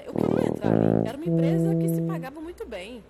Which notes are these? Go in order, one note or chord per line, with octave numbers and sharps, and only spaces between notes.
D#1
A1
E3